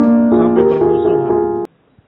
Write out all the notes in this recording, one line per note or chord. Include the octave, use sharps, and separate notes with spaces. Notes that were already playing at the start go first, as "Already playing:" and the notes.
Already playing: A#3 D4
F4 G#4
G4 A#4
F4 G#4
F4 G#4
F4 G#4